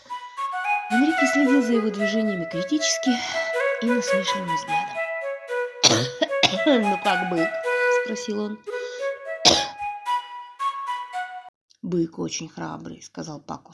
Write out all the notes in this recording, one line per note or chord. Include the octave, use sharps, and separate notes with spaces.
B5
C#6
F#5
G#5
F#5
F#5
E5
B4
G#4
E5
E5
C#5
E5
F#5
E5
B4
C#5
B4
C#5
B5
B5
G#5
E5
C#5
B4
B4
C#5
E5
G#5
G#5
F#5
E5
B4
G#4
B4
C#5
E5
G#5
G#5
B5
C#6
B5
F#5